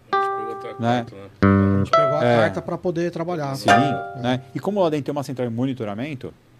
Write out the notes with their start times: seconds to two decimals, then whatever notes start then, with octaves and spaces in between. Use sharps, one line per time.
0.13 G4
1.43 G2
1.93 E5
3.68 G4 D5 D#5 F5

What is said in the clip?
A gente pegou a Né? carta, né? A gente carro. pegou a É. carta para poder trabalhar. Sim, né? E como lá dentro tem uma central de monitoramento